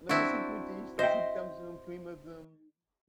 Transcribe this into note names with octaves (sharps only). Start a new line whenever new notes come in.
C4 D4 E4 F#4
C5 D#5 E5 G5